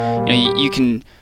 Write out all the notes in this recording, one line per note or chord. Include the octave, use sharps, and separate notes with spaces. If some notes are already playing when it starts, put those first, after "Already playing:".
Already playing: A#2
G3
G4